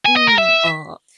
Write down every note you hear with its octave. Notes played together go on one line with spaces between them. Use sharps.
G#5
D#5
A#4
E5